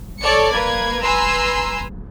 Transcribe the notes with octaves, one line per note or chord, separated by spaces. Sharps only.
A4 C#5 D5 C#7
A#3 B4 G#6
B4 G#5 A#5 C6 E6